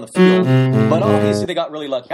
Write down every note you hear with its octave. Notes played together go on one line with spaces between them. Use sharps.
F#3
C3
A2
G#2